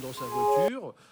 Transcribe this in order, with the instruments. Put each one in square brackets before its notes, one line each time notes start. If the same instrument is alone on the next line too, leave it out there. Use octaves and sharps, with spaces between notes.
[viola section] G#4 [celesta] C6
[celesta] G#5
C#5